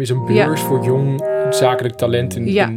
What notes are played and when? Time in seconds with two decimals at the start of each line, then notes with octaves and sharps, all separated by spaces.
0.15 A#2 F3 G3 A#5
1.20 G4 D#5
1.98 F#2